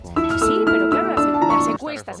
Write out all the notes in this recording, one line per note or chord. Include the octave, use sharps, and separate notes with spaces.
E4 E6
F6
A3 E6
E4 F6
E4 E6
D4 E6
A5
E3 A#5
C#6